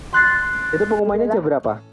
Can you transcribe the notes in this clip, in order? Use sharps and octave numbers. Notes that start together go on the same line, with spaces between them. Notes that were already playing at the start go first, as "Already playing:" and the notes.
C6 F#6 A6 C7